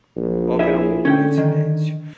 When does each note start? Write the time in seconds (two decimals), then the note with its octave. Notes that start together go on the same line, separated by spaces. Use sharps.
0.16 A#1
0.59 E4 G#4 E5
1.05 D3 C#4 G5
1.38 D#3